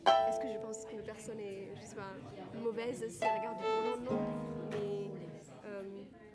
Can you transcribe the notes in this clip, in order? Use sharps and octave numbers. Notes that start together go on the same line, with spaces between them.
A4 E5 F5 G5 B5
E5 A5
A4
D#3 G#3 A#3 B3